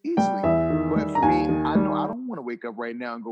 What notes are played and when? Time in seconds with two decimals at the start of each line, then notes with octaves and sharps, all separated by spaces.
0.17 G3 G5
0.43 E2 E5
0.70 D#3
0.96 G3
1.15 A#5
1.22 D#2 G#5
1.49 D#3
1.75 G3